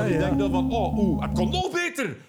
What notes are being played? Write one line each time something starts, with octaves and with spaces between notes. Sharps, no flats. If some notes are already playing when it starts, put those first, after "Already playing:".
Already playing: C3
D4
D2
C#4
D2
C4
D2 B3
A3
D2
G#3
D2
A3